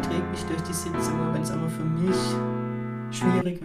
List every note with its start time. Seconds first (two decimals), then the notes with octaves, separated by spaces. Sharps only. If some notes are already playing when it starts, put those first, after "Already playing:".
Already playing: F2 D3 G#3 C4 F4
0.94 B2 A3 E4
2.07 B2 A3 E4
3.21 B2 G#3 B3